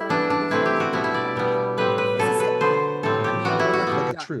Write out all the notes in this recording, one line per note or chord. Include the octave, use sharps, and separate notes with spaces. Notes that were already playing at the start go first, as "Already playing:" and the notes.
Already playing: G3 E4 A4
E3 B3 D4
D4
C3 E3 A3 C4 E4
G4
F#4
B2 G3 B3 E4
E4
D5
B2 G3 B3
A2 G3 C4 B4
B4
B2 F#3 B3 A4
B4
D3 F#3 B3 C5
A2 G3 C4 A4
G4
E3 G3 B3 F#4
E4
F#4
B2 G3 B3